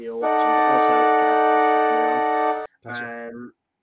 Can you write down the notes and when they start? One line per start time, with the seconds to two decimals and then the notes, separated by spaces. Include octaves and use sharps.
0.23 D#4 A4 D5 F#5